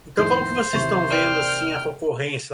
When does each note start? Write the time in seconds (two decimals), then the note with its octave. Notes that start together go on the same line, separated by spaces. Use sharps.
0.18 F2 A2 D#3 C5
0.73 D#2 C3 E3 E5 C#6
1.11 A#4 D5 G5 C6 F6